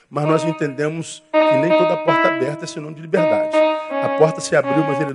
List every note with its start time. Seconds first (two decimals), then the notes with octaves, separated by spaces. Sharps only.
0.24 D#4
1.34 D#4
1.70 D#4
2.08 E4
3.17 D#4
3.53 D#4
3.91 C#4
4.64 C#4